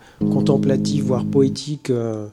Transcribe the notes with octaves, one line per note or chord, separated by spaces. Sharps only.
G#1 G#2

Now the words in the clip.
contemplatif, voire poétique,